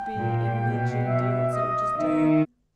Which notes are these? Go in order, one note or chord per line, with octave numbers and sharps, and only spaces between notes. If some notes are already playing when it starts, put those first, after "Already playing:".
Already playing: G5
A#2
B2
E5
D#5
D#3 E5